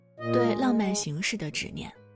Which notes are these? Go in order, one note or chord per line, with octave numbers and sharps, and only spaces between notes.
A#2 D#5
G#3
G#3
G#3